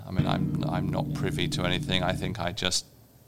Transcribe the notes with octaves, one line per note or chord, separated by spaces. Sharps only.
B1 D3 D#3 A#3